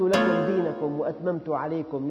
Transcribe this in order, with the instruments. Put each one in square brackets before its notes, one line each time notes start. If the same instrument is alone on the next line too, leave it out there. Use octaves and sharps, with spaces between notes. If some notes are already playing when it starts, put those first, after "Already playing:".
[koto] A3 B3 F4 C#5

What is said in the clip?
لكم دينكم وأتممت عليكم